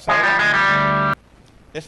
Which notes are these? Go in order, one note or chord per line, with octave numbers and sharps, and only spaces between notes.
F3 G#3
G3
D2 G#3
G3
D2